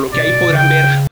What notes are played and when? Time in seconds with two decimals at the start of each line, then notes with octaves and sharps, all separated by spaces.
0.13 B2 D5
0.27 B2
0.41 B2
0.49 D3
0.54 C#3 G5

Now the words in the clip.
lo que ahí podrán ver